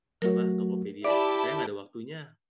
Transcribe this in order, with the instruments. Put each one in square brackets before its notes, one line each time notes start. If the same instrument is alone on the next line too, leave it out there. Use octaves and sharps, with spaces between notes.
[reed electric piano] F#3 A3 F#4 [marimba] A#4 C#5
[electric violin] E4 G4 [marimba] D5 [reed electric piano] E5 D6 [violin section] A5 B5